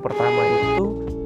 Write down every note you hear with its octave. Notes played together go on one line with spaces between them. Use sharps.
G#4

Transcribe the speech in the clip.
pertama itu